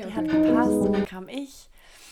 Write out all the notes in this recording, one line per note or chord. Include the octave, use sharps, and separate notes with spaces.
D#4
D#4
B3
G#3
G3